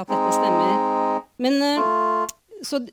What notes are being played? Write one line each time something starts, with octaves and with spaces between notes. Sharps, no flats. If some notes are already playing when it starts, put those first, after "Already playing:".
G#3 C4 D#4
A3 F4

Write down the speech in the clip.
at dette stemmer. Men eh, så,